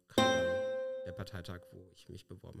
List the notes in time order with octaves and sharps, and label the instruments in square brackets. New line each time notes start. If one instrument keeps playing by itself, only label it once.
[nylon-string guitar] C4 C5